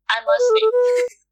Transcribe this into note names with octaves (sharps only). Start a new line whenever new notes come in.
D5
B4
A4
A4
B4